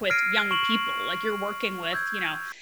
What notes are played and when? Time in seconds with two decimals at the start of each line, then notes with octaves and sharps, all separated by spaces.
0.10 F6 G#6 A#6 C7 D7 D#7
0.51 C#6 D7 E7 F#7
1.93 E6 G6 G#6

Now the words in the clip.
with young people, like you're working with, you know,